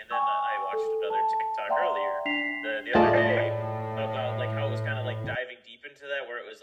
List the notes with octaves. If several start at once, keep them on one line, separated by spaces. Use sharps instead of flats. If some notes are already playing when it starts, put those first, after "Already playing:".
G5 G#5 C#6 E6
A4
A5
D5 E5 F#5 G5 A#5 C6
D4 B6 C7 F7
A2 A3 F4 G#4 D5 D#5 A5